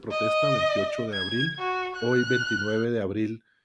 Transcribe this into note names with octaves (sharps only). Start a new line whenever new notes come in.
D#5
G#6
F#4
F#6